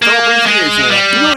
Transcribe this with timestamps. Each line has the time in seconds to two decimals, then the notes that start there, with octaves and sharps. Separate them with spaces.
0.02 A#3
0.46 G#3
0.91 G3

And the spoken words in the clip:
стало поинтереснее. Ну